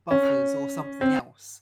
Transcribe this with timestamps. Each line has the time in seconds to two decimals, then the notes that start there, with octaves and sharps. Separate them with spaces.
0.11 C#4
1.01 C4